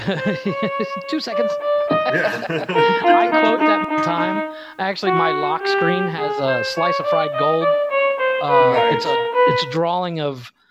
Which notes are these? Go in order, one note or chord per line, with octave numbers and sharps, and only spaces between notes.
C5
C#5
D5
D5
D#5
A#4
F4
D#4
D#4
D#4
D#4
F#4
G4
G#4
C5
C#5
D5
D#5
D5
C#5
C5
B4
A#4
A#4
B4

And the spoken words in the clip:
Two seconds. Yeah. I quote that time. Actually, my lock screen has a slice of fried gold. Uh, Nice. It's a it's a drawing of